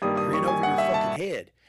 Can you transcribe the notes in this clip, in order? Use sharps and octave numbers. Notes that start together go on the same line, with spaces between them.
G2 D#3 G3 A#3 D#6
D#6
C#6
G#5
F#5
E5
A5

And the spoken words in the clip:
You're in over your fucking head.